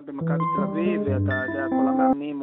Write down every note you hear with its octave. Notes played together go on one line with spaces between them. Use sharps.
E3
C6
G3
G#3
G2
A6
E4
C4
C4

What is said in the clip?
במכבי תל אביב, ואתה יודע, כל המאמנים,